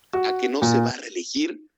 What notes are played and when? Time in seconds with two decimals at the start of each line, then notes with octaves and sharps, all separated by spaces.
0.13 F#4
0.62 A#2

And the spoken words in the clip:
a que no se va a reelegir